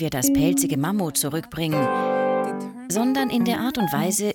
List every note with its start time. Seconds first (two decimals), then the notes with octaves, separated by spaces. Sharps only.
0.24 C#4
1.73 D3 G3 B3 G4 C5
2.96 G#4
3.19 G#4
3.40 F#3
3.53 D#4
3.80 G#5
3.96 G#3